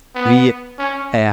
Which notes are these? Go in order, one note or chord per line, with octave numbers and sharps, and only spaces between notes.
B3
C#4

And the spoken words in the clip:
wie äh,